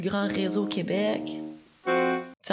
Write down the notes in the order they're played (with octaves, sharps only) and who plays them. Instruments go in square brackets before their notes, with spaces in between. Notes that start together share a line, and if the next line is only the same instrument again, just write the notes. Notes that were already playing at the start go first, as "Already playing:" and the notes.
[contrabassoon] G#2
D#2
[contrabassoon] F2 [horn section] C4 F#4